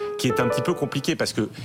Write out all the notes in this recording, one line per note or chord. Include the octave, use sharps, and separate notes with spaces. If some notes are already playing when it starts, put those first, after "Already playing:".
Already playing: G#4
A4
B4
D5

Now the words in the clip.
qui est un petit peu compliqué parce que